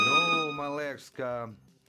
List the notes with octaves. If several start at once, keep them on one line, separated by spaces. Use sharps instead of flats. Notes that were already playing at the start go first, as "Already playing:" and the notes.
Already playing: D#6